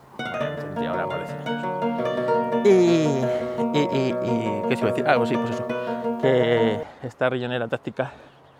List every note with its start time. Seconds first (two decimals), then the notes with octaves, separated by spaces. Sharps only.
0.19 F#5
0.25 F5
0.34 D#5
0.40 D3 D5
0.57 D3
0.76 A#3
0.93 F#3
1.10 D3 F5
1.29 D3
1.46 A#3 F#5
1.63 F#3
1.82 A#3 F5
1.98 B2
2.05 D5
2.17 B2
2.28 A#4
2.34 A#3
2.52 A#3 D5
2.70 B2
2.87 B2
3.05 A#3
3.23 B2
3.41 B2
3.58 A#3
3.75 F#3
3.93 B2
4.10 B2
4.28 A#3
4.46 F#3
4.63 A#3
4.81 B2
4.99 B2
5.16 A#3
5.34 A#3 D5
5.52 B2
5.69 B2 B4
5.87 A#3
6.04 A#3
6.23 D#3
6.40 D#3
6.57 A#3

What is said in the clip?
Mariano tendría ahora más de 100 años. Y, y, ¿qué se iba a decir? Ah, pues sí, pues eso, que esta riñonera táctica,